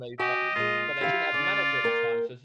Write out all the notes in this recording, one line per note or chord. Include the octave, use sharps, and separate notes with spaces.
F#4 G4 D#5 F#5 G#5
A#2 G#3 F4
E4 G4 F5
C#3 D5
A#3 A#4 G5